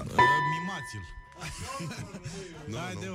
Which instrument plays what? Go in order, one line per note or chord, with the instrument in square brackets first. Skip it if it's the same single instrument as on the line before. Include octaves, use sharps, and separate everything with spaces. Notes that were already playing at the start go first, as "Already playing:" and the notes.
[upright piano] B5 A6 B6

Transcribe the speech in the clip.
Uh, mimați-l Nu, Haide nu.